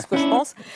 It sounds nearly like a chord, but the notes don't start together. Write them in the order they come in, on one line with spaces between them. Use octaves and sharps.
C#4 E4 D4